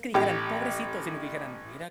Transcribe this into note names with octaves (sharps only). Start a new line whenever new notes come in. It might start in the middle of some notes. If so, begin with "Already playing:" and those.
A1 G4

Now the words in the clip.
que dijeran, pobrecito, sino que dijeran, mira